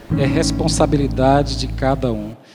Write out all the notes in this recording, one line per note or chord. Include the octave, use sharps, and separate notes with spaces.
A1 D#3 G#3 C#4